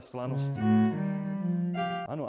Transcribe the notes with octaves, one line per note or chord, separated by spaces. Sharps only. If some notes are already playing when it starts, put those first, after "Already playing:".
C#3
A2 F#4
D#3 G3
F3
G4 F5